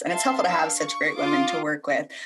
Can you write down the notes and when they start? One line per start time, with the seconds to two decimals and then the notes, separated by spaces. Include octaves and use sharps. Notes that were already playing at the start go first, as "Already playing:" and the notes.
0.11 E5 F5 A5 C6
0.47 D4 F5 E6
0.77 C#6
1.16 F4 C6 D6 D#6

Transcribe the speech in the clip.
And it's helpful to have such great women to work with.